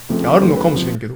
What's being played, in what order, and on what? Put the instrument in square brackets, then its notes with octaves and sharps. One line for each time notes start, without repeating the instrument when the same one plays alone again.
[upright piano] C#2 C3 F3 A3
D#2 C#3 F#3 A3 C5
B4
C3 F3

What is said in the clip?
あるのかもしれんけど。